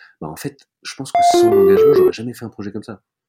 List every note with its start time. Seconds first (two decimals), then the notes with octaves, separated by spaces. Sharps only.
1.15 F5
1.34 F4
1.52 G4
1.77 A4
1.96 F#4